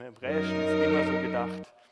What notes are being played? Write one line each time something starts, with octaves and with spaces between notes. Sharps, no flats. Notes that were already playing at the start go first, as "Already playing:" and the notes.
F#2 D#4 A#4